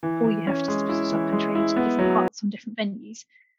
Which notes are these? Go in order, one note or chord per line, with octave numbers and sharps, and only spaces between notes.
E3
E3
C#4
G#3
E4
E3
G#3
E4
B3
F#3